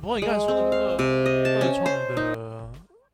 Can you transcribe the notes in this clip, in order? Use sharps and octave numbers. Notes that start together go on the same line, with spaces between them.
G#3
C4
F5
C3
D#5
A5
C#4
C5
D#4